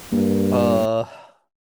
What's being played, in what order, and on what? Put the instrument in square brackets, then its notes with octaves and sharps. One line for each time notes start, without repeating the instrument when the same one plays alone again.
[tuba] G2 [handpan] A#3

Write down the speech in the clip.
呃，